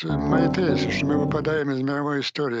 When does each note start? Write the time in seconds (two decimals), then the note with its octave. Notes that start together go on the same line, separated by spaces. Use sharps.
0.09 D2
0.30 D3 F#3 C4
0.48 G1
0.68 F#2 D3 F#3 C4
0.88 G1
1.08 F#2 D3 F#3 C4
1.29 C2